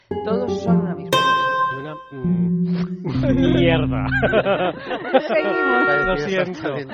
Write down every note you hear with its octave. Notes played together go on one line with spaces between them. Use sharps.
G#4
G3
G4
F3
C5
F3 F#3
D1 C3 C4
F#4 A#4